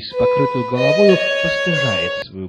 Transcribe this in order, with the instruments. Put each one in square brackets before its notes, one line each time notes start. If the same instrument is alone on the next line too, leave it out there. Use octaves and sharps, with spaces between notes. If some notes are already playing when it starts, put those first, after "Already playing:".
[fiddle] B4
D#5
C#5
C#5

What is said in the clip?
с покрытую головою, постыжает свою